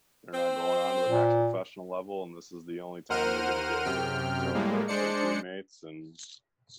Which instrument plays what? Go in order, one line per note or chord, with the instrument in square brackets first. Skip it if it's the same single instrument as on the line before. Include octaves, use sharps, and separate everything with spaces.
[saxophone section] C4 C5
[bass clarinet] A#2
[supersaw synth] D#2 A#4 C5 F#5 F6 D#7
F#2 C3 G5 F6
A2 G3 G#3 A#3
G#3 D4 C5 D5 C#7